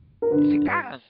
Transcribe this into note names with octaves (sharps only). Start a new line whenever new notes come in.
A#4
D3 B4